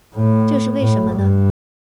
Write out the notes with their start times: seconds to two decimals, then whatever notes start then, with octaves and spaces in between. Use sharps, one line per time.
0.15 A2
0.81 A2
1.13 G2